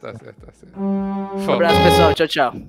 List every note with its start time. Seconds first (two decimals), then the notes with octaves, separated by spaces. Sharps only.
0.76 G3
1.69 F2 E3 C#4 G#4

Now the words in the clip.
certo, tá certo, tá certo. Fala. Abraço, pessoal. Tchau, tchau.